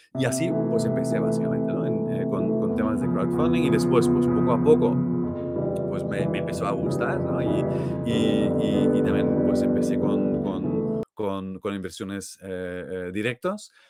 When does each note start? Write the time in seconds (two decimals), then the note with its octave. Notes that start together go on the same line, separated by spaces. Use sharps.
0.15 C3
0.47 E3 A3
0.79 C3
1.11 E3 A3
1.43 C3
1.74 E3 A3
2.06 C3
2.38 E3 A3
2.69 E2
3.01 C#3 F3
3.33 E2
3.65 C#3 F3
3.97 E2
4.28 C#3 F3
4.60 E2
4.91 C#3 F3
5.23 F2
5.56 C#3 E3 G3
5.87 F2
6.19 C#3 E3 G3
6.50 F2
6.83 C#3 E3 G3
7.14 F2
7.46 C#3 E3 G3
7.78 F2
8.10 D3 G3 B3
8.41 F2
8.73 D3 G3 B3
9.05 F2
9.36 D3 G3 B3
9.68 F2
10.00 D3 G3 B3
10.32 D2
10.64 C#3 E3 A3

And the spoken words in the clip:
Y así, pues empecé básicamente, ¿no? Con, con temas de crowdfunding y después, pues poco a poco, pues me, empezó a gustar, ¿no? Y, y, y, también pues empecé con, con, con, con inversiones eh, eh, directas